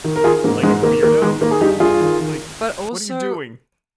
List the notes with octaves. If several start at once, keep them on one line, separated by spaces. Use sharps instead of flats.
D#3
A#4
D#3 F4 G#4
G#2 A#3
G#2 G#3
D#3 A#3
D#3 A#3
D#3 G#3
D#3 A#3
G#4
G2 D#4 G4
G2 F4 G#4
D#3
D#3